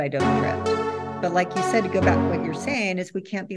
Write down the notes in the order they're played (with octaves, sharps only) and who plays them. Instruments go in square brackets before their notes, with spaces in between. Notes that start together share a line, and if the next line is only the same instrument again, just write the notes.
[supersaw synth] F#2 C#3 A3 F#4
A4
F#4
F#2 C#3 F#3 A#3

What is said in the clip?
I don't drift. But like you said, to go back to what you're saying is we can't be